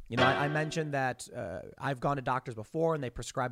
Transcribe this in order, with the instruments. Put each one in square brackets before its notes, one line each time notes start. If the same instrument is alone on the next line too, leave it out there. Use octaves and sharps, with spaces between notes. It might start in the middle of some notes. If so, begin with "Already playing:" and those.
[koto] F#4 A#4 D5 E5 G5